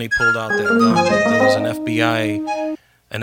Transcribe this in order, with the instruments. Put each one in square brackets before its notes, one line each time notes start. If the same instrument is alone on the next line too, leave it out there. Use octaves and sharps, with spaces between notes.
[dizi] G#6
F6
[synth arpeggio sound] G#3 [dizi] G#6
[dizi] F6
[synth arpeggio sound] A#3
[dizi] D#6
[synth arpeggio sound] F3 [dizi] G#5
[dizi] C5
[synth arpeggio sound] G#3 [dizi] D#5
[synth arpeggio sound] A#3
C4
D#4
[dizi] G#5